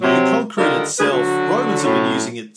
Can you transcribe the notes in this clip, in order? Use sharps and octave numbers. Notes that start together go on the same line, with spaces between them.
C3 F#3
D3 D#3 G3 D#4 F4 A#4
D2 G#3 G#4 B4
D3 F#3 F#4
A2 F#3 C#4